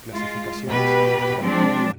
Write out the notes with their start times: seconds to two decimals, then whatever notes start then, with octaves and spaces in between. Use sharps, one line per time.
0.13 G#3 F4
0.68 B2 G4 B4
1.41 F3 G#3 C4 D4